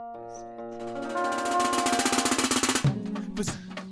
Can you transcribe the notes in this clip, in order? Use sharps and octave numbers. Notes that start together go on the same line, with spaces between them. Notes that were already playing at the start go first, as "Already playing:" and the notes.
Already playing: A#3
A#2
A#2
A#2
A#2
C#4
A#2 D#4
F4
A#3 G4
A#3
F4
A#3
G4
A#3
D#3 G#4